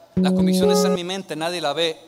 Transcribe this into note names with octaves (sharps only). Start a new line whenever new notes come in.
F#3
F#3
G#4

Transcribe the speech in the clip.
La convicción está en mi mente, nadie la ve.